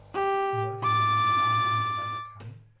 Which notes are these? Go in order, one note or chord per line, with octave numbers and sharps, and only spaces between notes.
G4
D6 A6